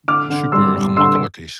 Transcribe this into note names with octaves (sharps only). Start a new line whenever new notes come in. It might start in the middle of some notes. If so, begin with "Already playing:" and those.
D3 D6 F6
D3
G3 C6 E6
G3
D3 C6 E6